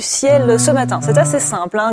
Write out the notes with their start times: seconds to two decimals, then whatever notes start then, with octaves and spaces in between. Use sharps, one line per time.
0.28 B2
1.02 D3